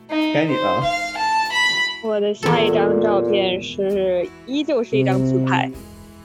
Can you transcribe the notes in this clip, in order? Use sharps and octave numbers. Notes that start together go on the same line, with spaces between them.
D#4
C5
F5
A5
B5
E2 A#2 A4
C3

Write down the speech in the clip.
该你了。我的下一张照片是依旧是一张自拍，